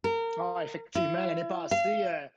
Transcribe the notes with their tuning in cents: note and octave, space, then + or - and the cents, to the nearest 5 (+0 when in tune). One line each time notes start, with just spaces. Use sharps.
A#4 -25
E4 +40
F5 -35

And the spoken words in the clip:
Ah, effectivement. L'année passée,